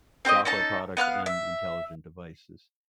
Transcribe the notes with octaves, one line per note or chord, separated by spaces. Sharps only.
C4 G4 D5 D#5
C#4 D#4 A4 A5
B3 F5 F6 F#6
E5